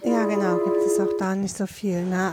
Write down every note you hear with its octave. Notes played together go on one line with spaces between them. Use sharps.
E4 F4 G#4 D5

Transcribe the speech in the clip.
Ja, genau, gibt es auch da nicht so viel, ne?